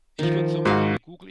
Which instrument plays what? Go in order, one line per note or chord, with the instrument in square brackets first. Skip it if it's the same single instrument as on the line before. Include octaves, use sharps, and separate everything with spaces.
[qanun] D#3 F3
[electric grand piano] G#2 [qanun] F#4 F5